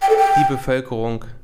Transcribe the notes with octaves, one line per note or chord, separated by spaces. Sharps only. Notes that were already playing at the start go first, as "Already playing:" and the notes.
G5
A4
G5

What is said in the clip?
die Bevölkerung